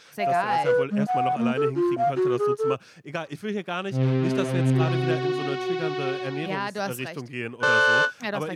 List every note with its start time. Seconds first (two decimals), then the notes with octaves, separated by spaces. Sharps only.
0.19 F5
0.48 G#5
0.65 B4
0.91 G#3
1.08 F#5
1.38 A#3
1.56 A4
1.75 F4
1.98 F5
2.16 F#4
2.39 G#4
2.59 A4
3.90 C3
4.72 F#4
7.63 A4 C5 D5 F#6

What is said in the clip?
Ist Dass er das ja wohl erstmal noch alleine hinkriegen könnte, das so zu machen. Egal, ich will hier gar nicht, nicht, dass wir jetzt gerade wieder in so eine triggernde Ja, Ernährungsrichtung recht. gehen oder so. Ja, aber recht.